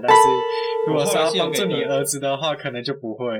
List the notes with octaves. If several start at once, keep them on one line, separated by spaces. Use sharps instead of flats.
A4 A#4 A5 B5